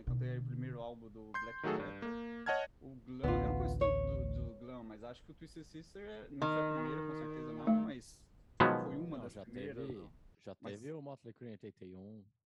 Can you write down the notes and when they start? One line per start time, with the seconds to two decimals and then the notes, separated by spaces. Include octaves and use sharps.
0.07 B2 D3
1.34 C6 G6 C7
1.63 D#3 F#3 A3 F#4 G#4 A4
1.80 G2
2.02 A#3
2.46 C#5 D#5 F#5 A5 F6 G#6
3.24 A1 D2 B3 F4
3.81 C#5
6.42 D#3
7.67 A3
8.60 B2 D#3 F3 F#3 G#3 B3